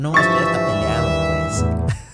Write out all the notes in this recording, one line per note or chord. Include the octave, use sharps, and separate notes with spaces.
G2 E3 F3 E5 C#6 A6
D#2
E2 A2